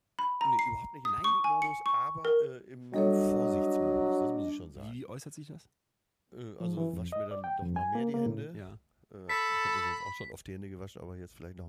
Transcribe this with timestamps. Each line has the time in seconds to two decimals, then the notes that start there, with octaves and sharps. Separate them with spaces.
0.19 B5
0.41 A#5
0.59 C7
1.05 D#6
1.24 C#6
1.44 G#5
1.62 C#7
1.86 C#6
2.25 A#4
2.94 F#3 G3 D4 A4 C#5 D#5
6.60 F3
6.77 E3
6.93 F2
7.12 D#5
7.31 D5
7.44 G5
7.63 F2
7.76 G#5
7.95 A#3
8.14 A#3
8.26 A2
9.29 A4 B5 B6